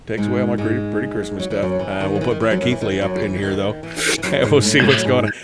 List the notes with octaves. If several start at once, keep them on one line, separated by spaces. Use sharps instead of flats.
G#2 G#3
G#2 G#3
F#3
E3
F#2 F#3
E3
D#3
F#3
E3
D#3
E3
F#2 F#3
F#2 F#3
E3
D#3
E3
F#2 F#3
E3
D#3
E3
E3
F#2 F#3
G#2 G#3
A2 A3
G#3
A2 A3
F#3
G#2 G#3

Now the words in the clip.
Takes away all my pretty, pretty Christmas stuff. Uh, we'll put Brad Keithley up in here, though, and we'll see what's going on.